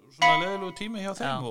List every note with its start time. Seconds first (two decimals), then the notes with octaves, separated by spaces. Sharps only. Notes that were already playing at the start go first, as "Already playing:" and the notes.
0.22 F5 B5 B6 C#7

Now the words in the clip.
svona leðilegu tími hjá þeim Já.